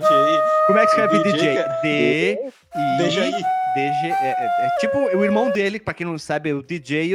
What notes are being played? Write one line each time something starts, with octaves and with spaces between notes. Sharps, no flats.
D#5
E5
F5
D5
D#5
E5
F5
F#5
G5
F#5
F5
C#5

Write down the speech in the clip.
DJ. Como é que escreve DJ DJ? que- D, I, Dejaí. DG. É, é- é tipo o irmão dele, pra quem não sabe, é o DJ e